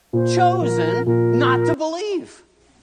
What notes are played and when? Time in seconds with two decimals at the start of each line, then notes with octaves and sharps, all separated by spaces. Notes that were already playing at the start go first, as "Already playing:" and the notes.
0.13 A#2 C5
0.60 F3 A#4
1.06 A#2 A#4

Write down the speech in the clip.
chosen not to believe.